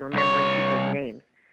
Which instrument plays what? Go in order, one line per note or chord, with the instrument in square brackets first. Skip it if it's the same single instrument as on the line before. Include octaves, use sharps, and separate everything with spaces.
[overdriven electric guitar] C2 C#5